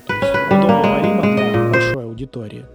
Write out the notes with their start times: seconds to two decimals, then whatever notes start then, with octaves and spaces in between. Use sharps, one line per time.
0.09 B4
0.22 C#4
0.34 B4
0.51 G3
0.69 A#3
0.84 G#3
1.03 G#3
1.23 G#3
1.37 D#5
1.54 A#2
1.73 C5